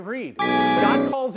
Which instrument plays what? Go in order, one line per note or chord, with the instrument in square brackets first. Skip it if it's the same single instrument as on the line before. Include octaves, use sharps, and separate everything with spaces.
[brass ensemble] B1 G#3 [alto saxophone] G#5 [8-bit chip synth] D6 B6
[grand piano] C#4 D4 C5